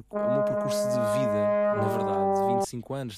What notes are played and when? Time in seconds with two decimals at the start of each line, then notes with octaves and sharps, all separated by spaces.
0.13 G#3
0.54 G#3
1.76 G3